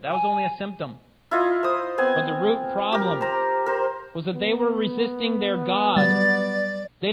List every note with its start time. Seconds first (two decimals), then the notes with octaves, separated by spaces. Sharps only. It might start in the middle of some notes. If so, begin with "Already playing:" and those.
0.11 G#5
1.31 E4 F4 D#5
1.63 C5 D#6
1.98 B3 C4 G#5
2.92 G4 A#4
3.21 C5 A#5
3.66 A#4 C5
4.34 B3
5.96 F#3 G3 D5 A6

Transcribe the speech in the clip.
That was only a symptom. But the root problem was that they were resisting their God. They